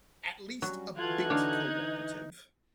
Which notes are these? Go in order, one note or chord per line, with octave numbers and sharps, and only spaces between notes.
F#3 G3 C#4 F#4
E3 F4 F#4 A4 F#6 G#6
D3 D#4 C#5 F5
E3